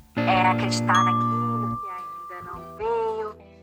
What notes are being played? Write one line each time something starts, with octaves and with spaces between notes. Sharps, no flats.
A#2 D4
D6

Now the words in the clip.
É acreditar naquilo que ainda não veio.